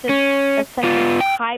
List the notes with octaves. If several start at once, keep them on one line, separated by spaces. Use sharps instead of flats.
C#4
B3 F4
G5